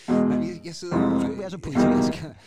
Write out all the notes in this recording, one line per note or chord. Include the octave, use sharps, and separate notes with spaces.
E2 B2 G#3
F2 C3 E3 G#3
E2 B2 G3 A#3 D#4